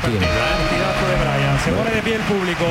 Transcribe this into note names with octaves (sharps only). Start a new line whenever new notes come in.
C#2 D#5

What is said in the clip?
partido. ¿eh? Partidazo de Brian. Se pone de pie el público.